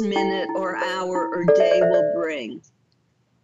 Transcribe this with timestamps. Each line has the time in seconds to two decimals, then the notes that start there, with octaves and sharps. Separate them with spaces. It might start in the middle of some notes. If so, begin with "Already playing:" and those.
Already playing: A4
0.16 E4 G5
0.49 E4
0.82 C5
1.15 E4
1.48 A4 D5
1.60 E5
1.71 D5
1.81 C5 E5
1.94 D5